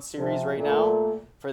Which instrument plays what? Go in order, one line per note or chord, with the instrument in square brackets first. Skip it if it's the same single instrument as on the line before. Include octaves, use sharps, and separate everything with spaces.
[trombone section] C3 F3
A#2 A3